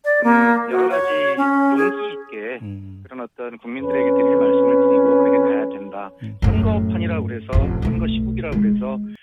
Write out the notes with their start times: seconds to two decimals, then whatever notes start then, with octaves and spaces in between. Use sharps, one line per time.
0.05 D5
0.24 A#3
0.71 F#4
0.91 C#5
1.37 C#4
1.77 G#4
3.81 F2 C#4 B4
6.42 F#2 A2
7.53 A1 F2
7.82 B1 A3
8.52 G#3